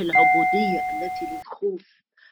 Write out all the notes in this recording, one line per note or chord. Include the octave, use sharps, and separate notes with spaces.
F#5 C7